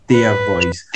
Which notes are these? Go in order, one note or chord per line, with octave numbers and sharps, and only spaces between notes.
B4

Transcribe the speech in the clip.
ter a voz.